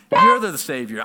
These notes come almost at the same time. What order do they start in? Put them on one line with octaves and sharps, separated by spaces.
C#5 B5 C6